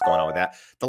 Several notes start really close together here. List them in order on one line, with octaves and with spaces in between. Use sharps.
F#5 A5 C#5 D#5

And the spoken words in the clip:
going on with that. The